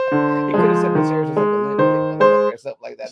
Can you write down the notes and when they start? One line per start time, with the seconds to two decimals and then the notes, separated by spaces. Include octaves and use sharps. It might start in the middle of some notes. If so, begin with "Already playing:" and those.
Already playing: C5
0.11 D3
0.54 F3 G#3
0.95 D#3
1.36 G#3
1.78 D#3 C5
2.20 G#3 C5